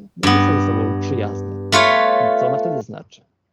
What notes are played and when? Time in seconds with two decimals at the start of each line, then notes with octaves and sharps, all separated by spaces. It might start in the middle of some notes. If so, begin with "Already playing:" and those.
0.23 G2 B3
1.72 A3 F4 B4 C#5